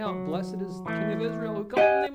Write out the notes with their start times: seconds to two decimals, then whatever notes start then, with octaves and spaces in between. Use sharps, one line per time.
0.06 F#3
0.86 E3 A3
1.77 G4 D#5 F#5 G#5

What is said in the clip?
out, Blessed is the King of Israel who comes in the name